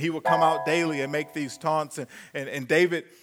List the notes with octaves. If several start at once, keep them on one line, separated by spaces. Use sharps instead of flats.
C5 E5 F#5 A5 B5 G#6